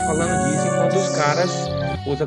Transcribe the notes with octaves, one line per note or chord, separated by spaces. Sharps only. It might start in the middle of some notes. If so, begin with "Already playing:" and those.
Already playing: A2 F#3 F#5
C#3
C#5
F#3
D5
C#3
F3 D5
C#3
F3
C#3
F3 G5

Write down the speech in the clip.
falando disso enquanto os caras usam